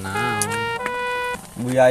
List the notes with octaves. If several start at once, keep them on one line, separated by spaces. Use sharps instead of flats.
G#4
A#4
B4